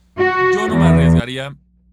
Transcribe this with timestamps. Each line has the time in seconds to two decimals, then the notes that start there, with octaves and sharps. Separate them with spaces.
0.19 F#4
0.72 E2